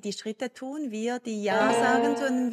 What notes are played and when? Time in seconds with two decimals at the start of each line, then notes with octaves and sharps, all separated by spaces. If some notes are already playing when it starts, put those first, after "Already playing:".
1.51 A3
1.60 C4
1.69 A#3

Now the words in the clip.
die Schritte tun, wir, die Ja sagen zu einem